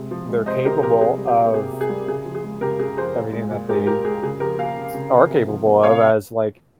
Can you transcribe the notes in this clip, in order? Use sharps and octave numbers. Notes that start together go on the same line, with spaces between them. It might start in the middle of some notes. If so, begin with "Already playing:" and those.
Already playing: C3 G#3
F3
G#3
C3 C5 D#5
C3 G4 A#4
F3 G4 A#4
C3 G#4
G3
G4
A#3
C3 G#4
C3
G#4
G3
C#3 G#4
F3
G#4
G#3
C#3 G4 A#4
C#3 G#4
F3 G#4 C5
A#2
G#3
A#2
G#3 G4 A#4
A#2 G4 A#4
G#3 G#4
C#3 G#4
F3 G4 A#4
A#3 F5 G#5
C#3
C#3
F3
C3
F3
A#3
C3 C#5 F5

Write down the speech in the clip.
they're capable of everything that they are capable of as like